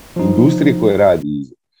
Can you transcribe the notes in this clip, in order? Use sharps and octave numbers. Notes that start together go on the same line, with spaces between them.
F3 D#4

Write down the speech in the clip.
industrije koje radi iza.